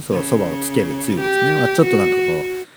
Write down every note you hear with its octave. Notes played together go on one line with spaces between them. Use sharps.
C#3
G4
F#4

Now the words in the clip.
そうそばをつけるつゆですね。はちょっとなんかこう